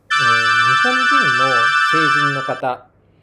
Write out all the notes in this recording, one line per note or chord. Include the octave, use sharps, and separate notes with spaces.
D6 E6 F#6 G6 A6